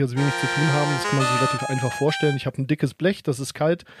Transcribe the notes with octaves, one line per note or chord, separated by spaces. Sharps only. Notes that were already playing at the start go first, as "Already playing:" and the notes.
F3 A#4 G5
G#3
D4 D#5 A5
G#5
G5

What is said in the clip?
jetzt wenig zu tun haben. Das kann man sich relativ einfach vorstellen. Ich habe ein dickes Blech, das ist kalt.